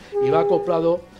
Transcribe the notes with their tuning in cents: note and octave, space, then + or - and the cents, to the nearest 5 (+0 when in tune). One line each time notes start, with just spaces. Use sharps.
G#4 -40